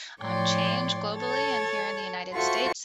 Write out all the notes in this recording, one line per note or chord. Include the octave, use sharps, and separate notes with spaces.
A2 F3 C#5 D5 G5 C6
A4 C#5 A5 A6
F4 F#4 A4 C5 E5 C#6